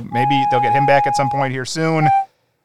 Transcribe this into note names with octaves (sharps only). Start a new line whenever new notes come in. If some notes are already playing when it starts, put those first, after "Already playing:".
G#5
G5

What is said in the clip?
Maybe they'll get him back at some point here soon